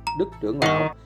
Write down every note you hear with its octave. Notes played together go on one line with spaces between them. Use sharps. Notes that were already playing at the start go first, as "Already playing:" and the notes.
A#5
D#3 F#5 C#6